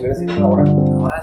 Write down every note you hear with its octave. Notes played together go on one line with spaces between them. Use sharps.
F3
G2
D3
C4